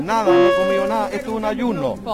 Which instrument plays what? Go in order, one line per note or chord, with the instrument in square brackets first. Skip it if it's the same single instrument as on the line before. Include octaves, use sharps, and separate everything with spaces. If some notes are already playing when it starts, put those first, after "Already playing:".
[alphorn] F4 [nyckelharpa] C#5